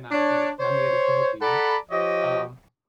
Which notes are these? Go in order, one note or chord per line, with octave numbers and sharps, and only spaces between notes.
D4 C#5
C5 C#5
A4 D5 F#5 A#5 B5
F3 G4 C#5 D#5